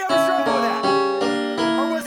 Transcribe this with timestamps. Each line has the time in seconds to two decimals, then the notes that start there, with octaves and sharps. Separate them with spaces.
0.09 C#4 E4
0.38 C#4
0.46 C#3 A#3
0.83 G3 C#4
1.21 A#3 D4
1.58 A#3 E4